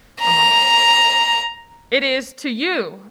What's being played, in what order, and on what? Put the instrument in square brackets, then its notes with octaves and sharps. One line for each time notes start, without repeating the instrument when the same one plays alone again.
[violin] A#5